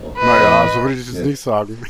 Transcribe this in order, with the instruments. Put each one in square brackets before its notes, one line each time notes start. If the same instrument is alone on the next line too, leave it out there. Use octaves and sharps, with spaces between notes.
[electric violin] B4 D#5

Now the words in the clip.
Naja, und, so würde ich das ja, nicht sagen.